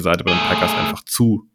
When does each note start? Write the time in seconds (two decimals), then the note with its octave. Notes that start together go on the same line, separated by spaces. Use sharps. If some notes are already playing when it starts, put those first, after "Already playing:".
0.28 A3 G#4